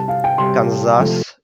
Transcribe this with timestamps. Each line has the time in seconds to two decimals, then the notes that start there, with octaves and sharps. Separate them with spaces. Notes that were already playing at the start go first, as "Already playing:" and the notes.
Already playing: C3 G3 A5
0.08 F5
0.24 G5
0.38 C3 G3 C6
0.99 C3 F3 A3